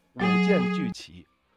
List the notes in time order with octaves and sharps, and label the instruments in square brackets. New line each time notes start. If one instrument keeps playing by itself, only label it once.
[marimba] F#3 [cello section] G#4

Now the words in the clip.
五间俱起，